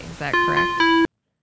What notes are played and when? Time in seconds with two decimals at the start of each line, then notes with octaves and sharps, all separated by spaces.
0.33 F4
0.57 F4
0.80 E4